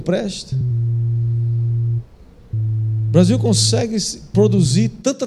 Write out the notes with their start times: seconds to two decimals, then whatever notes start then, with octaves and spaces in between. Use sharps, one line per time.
0.52 C3
0.61 B2
0.70 A#2
2.53 A2
4.34 A#2
4.57 C3
4.65 B2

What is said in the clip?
presta. O Brasil consegue produzir tanta